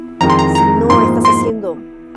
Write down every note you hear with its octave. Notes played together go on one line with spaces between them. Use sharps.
F2 D#3 G#3 A#5
C6
A#5
A#5
G#2 F3 A#3 C6
C6